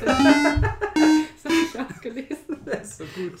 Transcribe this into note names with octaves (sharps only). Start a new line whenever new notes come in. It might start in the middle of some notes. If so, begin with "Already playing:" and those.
C4
C#4
D4
D#4
E4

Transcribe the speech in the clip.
Das habe ich auch gelesen. Das ist so gut.